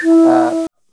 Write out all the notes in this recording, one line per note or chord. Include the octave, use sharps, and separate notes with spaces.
E4